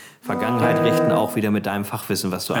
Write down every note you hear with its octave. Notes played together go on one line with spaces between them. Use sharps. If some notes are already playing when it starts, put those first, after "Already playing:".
B3
D#3 E3 D#5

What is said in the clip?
Vergangenheit richten, auch wieder mit deinem Fachwissen, was du ja.